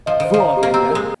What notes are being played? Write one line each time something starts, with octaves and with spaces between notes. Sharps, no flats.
F3 D#5
D#3 C5
F3
A#5
G4
A#3
C4 A#5
A#4
G#3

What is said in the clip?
vår vilje